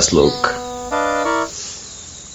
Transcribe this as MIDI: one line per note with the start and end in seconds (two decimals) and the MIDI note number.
0.22 0.88 59
0.91 1.23 62
0.91 1.23 71
0.91 1.23 75
0.91 1.23 77
0.91 1.23 81
0.91 1.23 86
1.25 1.42 64
1.25 1.42 70
1.25 1.42 74
1.25 1.42 76
1.25 1.42 85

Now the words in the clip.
श्लोक।